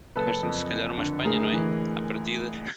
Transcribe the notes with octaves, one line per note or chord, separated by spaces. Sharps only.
F#1 A4 B4
F2
F#1
D3
A2 G#4 A#4
E3